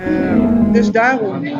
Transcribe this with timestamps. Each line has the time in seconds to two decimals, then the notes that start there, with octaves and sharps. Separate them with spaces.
0.05 C#4 D#4
0.18 B3 C#4
0.30 A3 B3
0.43 G#3 A#3
0.61 G#3